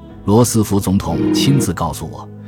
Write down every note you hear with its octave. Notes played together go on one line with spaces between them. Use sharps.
B2 E3 G3 D#4 F4 A#4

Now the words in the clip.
罗斯福总统亲自告诉我，